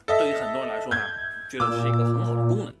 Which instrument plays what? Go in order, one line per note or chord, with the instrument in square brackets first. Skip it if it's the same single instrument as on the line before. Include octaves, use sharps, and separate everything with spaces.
[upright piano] A4 D#5 E5
G6 G#6
[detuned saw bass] A#2 [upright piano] D6 E6